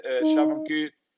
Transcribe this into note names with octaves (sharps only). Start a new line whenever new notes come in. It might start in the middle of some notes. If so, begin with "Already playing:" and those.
D#4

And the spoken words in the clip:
Achavam que